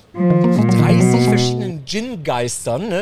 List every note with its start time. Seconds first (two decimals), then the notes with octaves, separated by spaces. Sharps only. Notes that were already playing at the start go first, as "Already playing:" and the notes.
0.17 F3
0.30 D#3
0.44 A#3
0.58 A#2 G#3
0.69 F#3
0.79 D#3
0.89 F3
1.00 B2 F#3
1.14 A#3
1.28 G#3